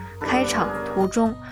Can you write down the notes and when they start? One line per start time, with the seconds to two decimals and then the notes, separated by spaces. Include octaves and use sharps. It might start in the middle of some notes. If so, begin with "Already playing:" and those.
Already playing: G#4 A#4
0.21 D3 G3 B3 D4 A4 B4
0.58 G#4 A#4